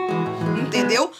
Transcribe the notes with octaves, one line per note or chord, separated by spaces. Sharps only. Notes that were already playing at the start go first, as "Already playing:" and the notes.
Already playing: F#4
E3 G#3
A2
E3
G#3
D#3
G#3 B3